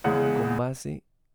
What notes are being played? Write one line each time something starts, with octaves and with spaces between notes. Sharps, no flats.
E2 C#3 G#3 F#5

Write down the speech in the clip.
con base